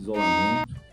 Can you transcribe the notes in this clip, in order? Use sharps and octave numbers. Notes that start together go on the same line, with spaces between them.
D#4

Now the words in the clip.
isolamento